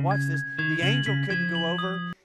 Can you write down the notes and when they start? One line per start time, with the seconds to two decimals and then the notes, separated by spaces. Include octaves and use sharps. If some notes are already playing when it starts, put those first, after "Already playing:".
Already playing: C#3
0.11 G#6
0.34 G#6
0.59 D#3 G#6
0.83 C#3 F#7
1.06 C#3 B6
1.30 F3 G#6
1.55 F#7
1.78 D#6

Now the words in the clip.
Watch this. The angel couldn't go over